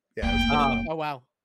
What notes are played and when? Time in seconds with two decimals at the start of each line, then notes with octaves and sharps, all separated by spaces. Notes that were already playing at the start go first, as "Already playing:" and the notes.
0.22 F1 A#3 G5